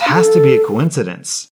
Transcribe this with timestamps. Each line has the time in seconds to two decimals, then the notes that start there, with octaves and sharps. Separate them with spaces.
0.01 F5
0.08 D4
0.14 A4